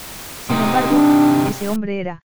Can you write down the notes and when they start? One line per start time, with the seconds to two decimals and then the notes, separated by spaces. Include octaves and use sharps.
0.50 C3 D#4
0.89 D4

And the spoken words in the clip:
Sin embargo, ese hombre era,